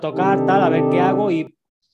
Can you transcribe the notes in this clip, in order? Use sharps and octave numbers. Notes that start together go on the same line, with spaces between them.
C3 D#3 D4 D#4 G4 A4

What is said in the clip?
tocar, tal, a ver qué hago y